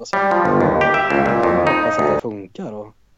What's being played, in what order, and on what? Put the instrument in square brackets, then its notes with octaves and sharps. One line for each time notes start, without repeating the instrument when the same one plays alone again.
[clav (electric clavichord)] G3
F3
G1
D#2
G4
E5
C#2
A#2
F2
D#4
D2